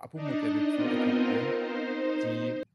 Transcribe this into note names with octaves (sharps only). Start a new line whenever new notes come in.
D4 D#4 D#5
B3 C4 D#4 F4 A#4 D#5
D#4 C5